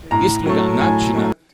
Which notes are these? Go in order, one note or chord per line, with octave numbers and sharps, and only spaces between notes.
A2 A#5
F#3 A3
A2 G#5
F#3 A3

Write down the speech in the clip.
iskrenog načina